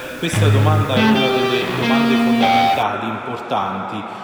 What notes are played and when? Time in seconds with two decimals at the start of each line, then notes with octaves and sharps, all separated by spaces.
0.33 E2 G#2
0.96 A3
1.15 G4
1.62 B1
1.82 A#3
2.41 F5 G5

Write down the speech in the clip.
questa domanda è una delle domande fondamentali, importanti.